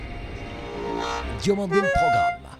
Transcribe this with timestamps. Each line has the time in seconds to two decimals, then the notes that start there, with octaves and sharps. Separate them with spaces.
1.71 G4
1.82 C#5
1.94 F5